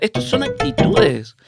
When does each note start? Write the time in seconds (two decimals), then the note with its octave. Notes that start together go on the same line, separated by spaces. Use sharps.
0.15 B2
0.33 F#2
0.46 B4
0.60 A4 F5 A5
0.78 D2 B2 D#3 E3 G3
0.96 B2 F4 C#5 E5 A#5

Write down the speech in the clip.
Estos son actitudes.